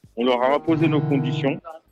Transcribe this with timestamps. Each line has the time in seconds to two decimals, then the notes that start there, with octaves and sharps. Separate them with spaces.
0.21 D#2
0.47 D#3
0.68 B2 D3 E3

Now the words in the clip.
on leur a imposé nos conditions,